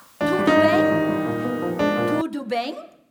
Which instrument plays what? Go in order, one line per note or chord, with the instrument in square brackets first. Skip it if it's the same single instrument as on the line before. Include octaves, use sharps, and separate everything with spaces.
[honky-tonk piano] A1 [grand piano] D4
[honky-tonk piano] G3
[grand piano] D#4
[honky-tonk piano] G#2
D#3
A1
G3
A#2
B3
F3
[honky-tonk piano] G#3 [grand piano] D4
[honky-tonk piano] A#2